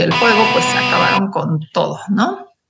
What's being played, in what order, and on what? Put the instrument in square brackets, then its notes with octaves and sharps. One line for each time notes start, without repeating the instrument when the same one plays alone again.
[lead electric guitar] C2 B3